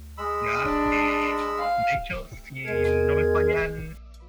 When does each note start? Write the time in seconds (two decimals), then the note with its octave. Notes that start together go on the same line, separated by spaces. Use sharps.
0.18 G#3 B5 E6
0.64 D4
1.59 F5
2.65 E2 G#3 A#4 G#6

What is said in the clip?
Ya, eh, de hecho, si no me falla el-